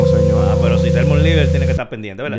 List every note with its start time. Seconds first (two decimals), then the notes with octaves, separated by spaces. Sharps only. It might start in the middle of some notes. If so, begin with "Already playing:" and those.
Already playing: E2 D3 F3 B4 C5
0.10 E2
0.37 E2
0.63 F3
0.89 D3
1.15 E2
1.42 E2